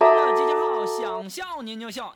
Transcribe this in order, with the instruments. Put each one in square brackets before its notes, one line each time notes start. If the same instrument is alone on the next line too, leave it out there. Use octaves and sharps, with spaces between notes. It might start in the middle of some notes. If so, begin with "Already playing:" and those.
[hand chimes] F#4 A4 E5 A5 A#5 D6